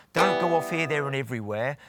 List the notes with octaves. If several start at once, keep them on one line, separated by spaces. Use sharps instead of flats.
E3 G3 B3